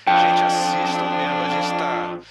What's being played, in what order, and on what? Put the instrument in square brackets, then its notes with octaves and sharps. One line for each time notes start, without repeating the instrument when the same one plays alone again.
[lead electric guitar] F2 [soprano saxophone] D4 [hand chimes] G5